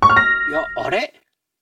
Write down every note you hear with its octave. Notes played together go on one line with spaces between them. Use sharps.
C#6
F6
A#6